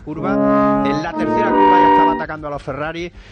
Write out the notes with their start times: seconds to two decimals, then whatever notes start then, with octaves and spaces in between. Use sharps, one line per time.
0.16 C#3 G#3
1.13 A#2 A3 D#4
1.48 A#3 D4 G4 B4 A#5